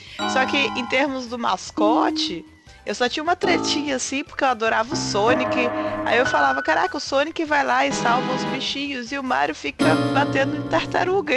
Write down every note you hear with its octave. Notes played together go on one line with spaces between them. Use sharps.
G#2 D#4 F#4 G5 G#5 B5 C6 F6
D#4
A1
C2
A1 G#2
E6 F#6
D#3 E3 G3 G#3 G#4 B4
B1 A#2 C#4 D4 F4 D#6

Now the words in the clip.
Só que em termos do mascote, eu só tinha uma tretinha assim, porque eu adorava o Sonic. Aí eu falava, caraca, o Sonic vai lá e salva os bichinhos e o Mario fica batendo em tartaruga.